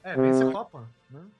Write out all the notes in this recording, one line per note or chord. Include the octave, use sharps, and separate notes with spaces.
C3